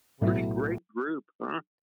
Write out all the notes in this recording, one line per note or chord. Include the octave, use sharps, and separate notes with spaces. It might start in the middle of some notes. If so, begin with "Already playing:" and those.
B1 A2 F#3 B3 E4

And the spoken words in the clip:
pretty great group, huh?